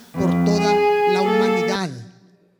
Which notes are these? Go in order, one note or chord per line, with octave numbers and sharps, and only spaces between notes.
F2
G#4
A#3 A4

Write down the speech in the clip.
por toda la humanidad,